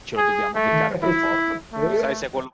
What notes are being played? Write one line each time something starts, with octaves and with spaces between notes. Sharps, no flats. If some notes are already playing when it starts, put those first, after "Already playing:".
G#4
A3
E4
A3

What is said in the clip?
ce lo dobbiamo beccare per forza. perché Eh. non sai se è quello